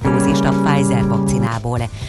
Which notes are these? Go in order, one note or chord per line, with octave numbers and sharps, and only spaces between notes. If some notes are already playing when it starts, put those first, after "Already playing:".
C#3 G3 A#3 C#4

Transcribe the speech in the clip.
dózist a Pfizer vakcinából,